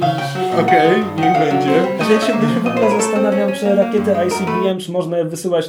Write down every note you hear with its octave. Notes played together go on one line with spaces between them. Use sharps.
C#3 F5
C#3 G5
F#3
A#2
D#3 F#5
G#3
G2
D#3 F#5
D3 F5
F#3
C4
G3
A3 D#5
D#5
C#4
E5
A#3
F3
A#2 D#5
C5
C#4 B4
A#4
A3 A4
C4
C#4
C#4
A#3
A#3
G2
G#3
F#2 A#4
A3 B4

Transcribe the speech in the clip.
okej, okay, niech będzie. Znaczy ja się, ja się w ogóle zastanawiam, czy rakiety ICBM, czy można je wysyłać